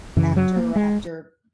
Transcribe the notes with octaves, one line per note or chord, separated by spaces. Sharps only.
F#2 C#3 E3
F#3
A#3
G#3